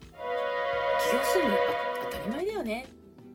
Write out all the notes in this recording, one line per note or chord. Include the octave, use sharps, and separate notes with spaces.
B4 C#5 D#5 F5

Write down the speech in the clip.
起業するのやっぱ当たり前だよね